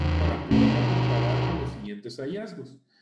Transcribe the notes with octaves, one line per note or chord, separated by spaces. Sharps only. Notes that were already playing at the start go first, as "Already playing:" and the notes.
Already playing: E2 C#3
C#2 B2 A3 C#4